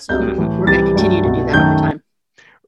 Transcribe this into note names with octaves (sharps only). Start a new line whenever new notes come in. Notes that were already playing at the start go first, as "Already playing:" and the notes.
C2 C3 F#3 G6
A2 E3 A3
C2 C3 E3 G3 A6
G2 F#3 A3
C2 B2 A3
F#2 D#3 A3 G6